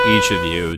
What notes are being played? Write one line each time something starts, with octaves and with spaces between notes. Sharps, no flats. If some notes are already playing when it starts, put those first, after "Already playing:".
Already playing: B4